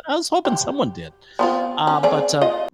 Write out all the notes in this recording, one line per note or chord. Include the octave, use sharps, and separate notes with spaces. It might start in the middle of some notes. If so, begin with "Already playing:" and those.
G4
B3 C4 F4
C#4
C4 G#4 D5
F4 D#5